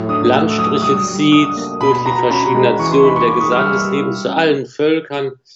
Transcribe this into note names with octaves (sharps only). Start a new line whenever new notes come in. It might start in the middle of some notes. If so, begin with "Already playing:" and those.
Already playing: A2 F#3
D4 D#6
A3 E6
F#3 D#6
G3 D#6
G3
D4 D#6
A#3
B2 B5
F#4 A#5
C#4 B5
G#3
E3 C#6
C6
D#4 B5
C#6
A#3 D6
D#6
G3 F6
E6
G3
E4
C#4